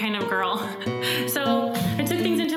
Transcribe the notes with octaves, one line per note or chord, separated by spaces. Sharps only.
A#4
G3
B2
A#3
A2
A3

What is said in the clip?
kind of girl. so I took things into